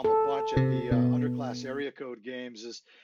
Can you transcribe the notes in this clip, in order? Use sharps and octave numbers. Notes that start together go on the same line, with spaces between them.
A4
C3
B2